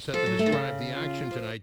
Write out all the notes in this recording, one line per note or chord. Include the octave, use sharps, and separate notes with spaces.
F3 A4
F#3
A3
D#3
C#3
F4
F3